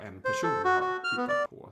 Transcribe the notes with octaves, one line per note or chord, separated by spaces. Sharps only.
C5
A4
F#4
F#4
F6
B3
D5